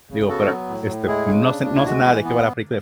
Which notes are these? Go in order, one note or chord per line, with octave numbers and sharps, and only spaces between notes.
C#3
B3 F#4 A4
F#3
A2
A2
G#3 E4 G#4
C#3
D4
D2
E4
G#3 F#4
E3
B3